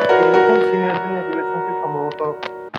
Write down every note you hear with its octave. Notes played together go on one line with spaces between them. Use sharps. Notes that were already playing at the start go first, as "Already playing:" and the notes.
Already playing: B4 C#5 D5 E5
F#4 A#4
F#4 A#4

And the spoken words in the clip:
এইরকম সিনিয়র জুনিয়র রিলেশনশিপ সম্ভবত